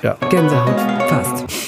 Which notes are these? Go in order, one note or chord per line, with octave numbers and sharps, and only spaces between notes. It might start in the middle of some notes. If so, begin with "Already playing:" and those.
B2 C#5
B3 B4
B2 C#5
G#3 D#5
F5
B3
F5
B2 C#5
B2
B2